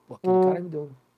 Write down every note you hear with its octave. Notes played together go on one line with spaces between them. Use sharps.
F#3